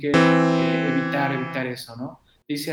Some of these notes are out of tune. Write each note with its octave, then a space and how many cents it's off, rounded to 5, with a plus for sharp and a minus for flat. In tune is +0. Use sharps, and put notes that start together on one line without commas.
E3 +0 C4 +0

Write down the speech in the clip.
que eh, evitar, evitar eso, ¿no? Dice